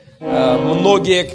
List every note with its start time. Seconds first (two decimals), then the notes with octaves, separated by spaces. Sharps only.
0.22 D#3 C4 C#4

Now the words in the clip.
а, многие,